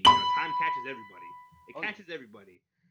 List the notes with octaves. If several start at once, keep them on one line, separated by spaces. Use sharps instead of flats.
B5 F#7